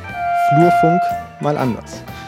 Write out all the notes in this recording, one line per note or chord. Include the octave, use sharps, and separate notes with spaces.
F5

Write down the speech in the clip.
Flurfunk mal anders.